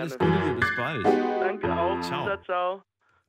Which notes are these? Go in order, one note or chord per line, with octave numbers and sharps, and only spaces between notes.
F#2 E3
D6 F#6 G#6 A6 C7
G#3 B3 D#4 F#4 G4
F2